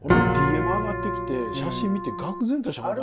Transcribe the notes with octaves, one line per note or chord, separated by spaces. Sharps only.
A#1 C#3 F#3 A#3 F4